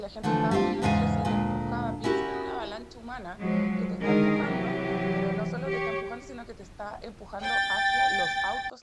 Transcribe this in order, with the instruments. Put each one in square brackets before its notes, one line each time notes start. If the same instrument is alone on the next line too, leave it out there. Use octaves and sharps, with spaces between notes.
[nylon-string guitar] D3 E3 F3 A3
G3 B3 C4 F4 G4
E2 G#2 C#3 A4 F5 G#5
D2 A#2 G#3
C#4 E4 F#4 G4 A#4
[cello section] F3 F#3 G#3
D3 D#3 G#3 G#4 A#4
C3 E3 F#3 G4
G4 C#5
[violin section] G5 A6